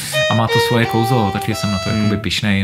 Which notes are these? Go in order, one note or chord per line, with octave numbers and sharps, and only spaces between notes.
D#5
A#4
G4
E5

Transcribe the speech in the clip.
a má to svoje kouzlo, taky jsem na to mm. jakoby pišnej,